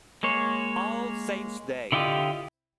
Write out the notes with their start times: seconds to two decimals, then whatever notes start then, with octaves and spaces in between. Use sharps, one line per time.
0.23 G#3 A#3 C#5
1.92 D3 E4 F4 G4 D#5